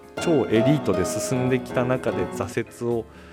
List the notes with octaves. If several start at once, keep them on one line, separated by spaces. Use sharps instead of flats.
E2 F5
B2 F#3 E5
E2 D#5
B2 F#3
E2
B2 F#3